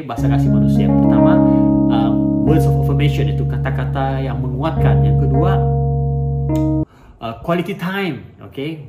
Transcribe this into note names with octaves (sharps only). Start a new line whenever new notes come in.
C#2 C#3 C#4
G#3
A#3
C#4
D#4
D#4
C#4
C#2 C#3 A#3
C#2 C#3 A#3
A#3
D#4